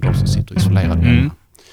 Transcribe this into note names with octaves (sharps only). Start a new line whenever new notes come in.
F#1 G#2 C3
G2 F3 F#3
E2 E3 G3 B3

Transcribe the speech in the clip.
de som sitter isolerade Mm. hemma.